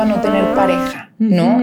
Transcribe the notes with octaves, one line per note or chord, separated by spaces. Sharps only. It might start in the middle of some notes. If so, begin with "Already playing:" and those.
Already playing: C4
A#3
A3 D4
C5
C4 D5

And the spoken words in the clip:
a no tener pareja, ¿no?